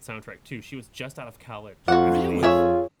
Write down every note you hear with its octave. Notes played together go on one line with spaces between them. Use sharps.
F2 F4 F#4 F#5
F4 G#4 C#5 E5